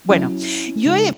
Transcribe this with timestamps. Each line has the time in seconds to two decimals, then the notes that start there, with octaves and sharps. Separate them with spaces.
0.10 F#3 C#4 E4
0.85 C#3 G#3 D#4